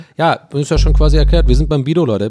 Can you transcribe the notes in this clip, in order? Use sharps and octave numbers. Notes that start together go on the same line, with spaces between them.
G1